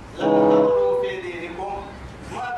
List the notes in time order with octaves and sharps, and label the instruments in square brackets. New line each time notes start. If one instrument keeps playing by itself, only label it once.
[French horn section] C#3 E3 G#3 D#4 B4